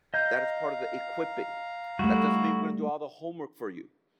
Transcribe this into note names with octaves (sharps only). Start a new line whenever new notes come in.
D#5 F5 A#5 G6
G3 A3 E4 F#4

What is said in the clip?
That is part of the equipping. That doesn't mean we're going to do all the homework for you.